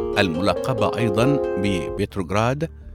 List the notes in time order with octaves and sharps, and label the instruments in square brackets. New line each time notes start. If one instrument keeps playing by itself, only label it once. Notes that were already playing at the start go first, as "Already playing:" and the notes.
Already playing: [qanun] A#3 [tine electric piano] F4 G#4
[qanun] C#4
C4
[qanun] C4 [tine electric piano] A#4 C#5
[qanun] C4 [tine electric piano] G#4 C5
[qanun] C4 [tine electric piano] F4 G#4
[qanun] C4 [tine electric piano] F4 G#4
[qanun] C5
C5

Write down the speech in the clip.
الملقبة أيضا ببتروغراد